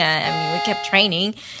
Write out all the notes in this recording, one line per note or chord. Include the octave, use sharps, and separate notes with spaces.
G#4 F5